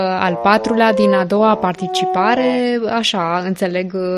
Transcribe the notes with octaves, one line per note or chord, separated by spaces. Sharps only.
A#2
A2
C5
D2
F#4
E3